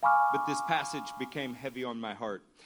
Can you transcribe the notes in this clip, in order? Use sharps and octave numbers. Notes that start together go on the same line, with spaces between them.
F5 G#5 B5 C#6 D6 F6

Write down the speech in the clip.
But this passage became heavy on my heart.